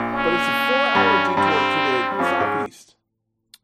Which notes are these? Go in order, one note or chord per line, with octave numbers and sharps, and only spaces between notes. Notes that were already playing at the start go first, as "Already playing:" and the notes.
Already playing: A#1 A#2
C#4
G2 G3
G2 G3 C4
G3
F2 F3 C#4
G#2 G#3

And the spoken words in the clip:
but it's a four-hour detour to the southeast.